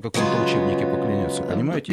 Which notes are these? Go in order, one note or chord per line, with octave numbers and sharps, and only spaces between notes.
C#3 F#3 G#3 B3 F4